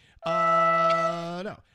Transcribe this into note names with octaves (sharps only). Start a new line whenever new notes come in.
E5